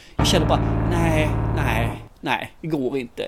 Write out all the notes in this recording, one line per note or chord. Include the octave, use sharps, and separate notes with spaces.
D1 A1 D2